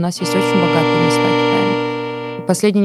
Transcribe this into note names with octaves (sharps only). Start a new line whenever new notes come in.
B2 D4 A#4